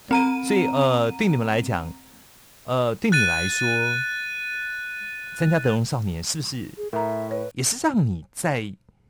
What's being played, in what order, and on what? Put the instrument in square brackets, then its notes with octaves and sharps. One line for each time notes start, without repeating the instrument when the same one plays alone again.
[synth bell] C4 A#5 D#7
[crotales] F#6 A6 D#7
[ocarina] G#4
[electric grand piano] A2 [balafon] A#4 A#5 [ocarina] E5
[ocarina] B4 [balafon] C#5